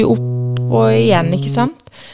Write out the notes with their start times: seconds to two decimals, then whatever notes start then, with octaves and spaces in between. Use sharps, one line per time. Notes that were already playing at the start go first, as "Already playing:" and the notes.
Already playing: B2
1.13 B2
1.17 C#3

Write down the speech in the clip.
jo opp og igjen, ikke sant.